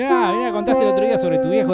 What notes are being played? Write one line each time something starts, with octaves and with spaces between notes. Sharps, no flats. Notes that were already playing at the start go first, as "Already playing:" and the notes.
F4
C4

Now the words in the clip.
ah, mira, contaste el otro día sobre tu viejo